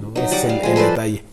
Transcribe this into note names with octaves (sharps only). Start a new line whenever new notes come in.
F#3 D#4
G3 F#5 D6
F5
F3 G#3
A4 B4 C5 D5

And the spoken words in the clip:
¿no? Ese es el, el detalle.